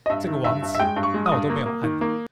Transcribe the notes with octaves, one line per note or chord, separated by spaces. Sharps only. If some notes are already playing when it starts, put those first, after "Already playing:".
D#5
G2 E5
D#3
G2 E5
G2
E5
G#3 G5
G2
C#6
G#3
D#6
G2
A#3
A#3
D#3
A#3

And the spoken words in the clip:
这个网址，那我都没有按的。啊，